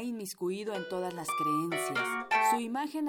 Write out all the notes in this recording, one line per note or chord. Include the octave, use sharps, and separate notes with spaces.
B4
D6
F#4 D5 E5
A#3 D4 F#4
A3 E5 G5 A5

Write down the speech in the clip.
inmiscuido en todas las creencias. Su imagen